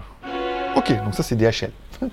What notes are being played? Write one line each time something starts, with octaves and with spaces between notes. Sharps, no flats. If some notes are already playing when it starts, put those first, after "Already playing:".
C#4 F4 F#4 B4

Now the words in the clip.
Ok, donc ça c'est DHL.